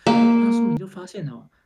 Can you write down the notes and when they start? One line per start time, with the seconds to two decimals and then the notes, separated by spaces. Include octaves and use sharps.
0.06 A#3